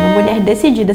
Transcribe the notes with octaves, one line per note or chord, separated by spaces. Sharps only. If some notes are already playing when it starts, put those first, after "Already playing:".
Already playing: D#4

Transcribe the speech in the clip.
Uma mulher decidida.